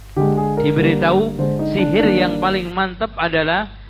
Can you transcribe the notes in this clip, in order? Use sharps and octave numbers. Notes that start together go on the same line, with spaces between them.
D3 G#3 G4
G#4
A#4
D3 G3 A#3
D3 G#3 C5
D#4
D4
D#3 G3 A#3 D4